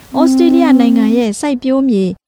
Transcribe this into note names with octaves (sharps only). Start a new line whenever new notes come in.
C4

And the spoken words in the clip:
ဩစတြေးလျနိုင်ငံရဲ့စိုက်ပျိုးမြေ